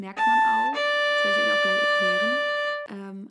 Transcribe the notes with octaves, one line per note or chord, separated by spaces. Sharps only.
A5
D5